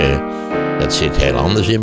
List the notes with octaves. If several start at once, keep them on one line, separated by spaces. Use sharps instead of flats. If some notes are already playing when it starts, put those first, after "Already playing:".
Already playing: G3 A#3 D#4 G4
D3 F3 C4 D#4
D3 F3 A#3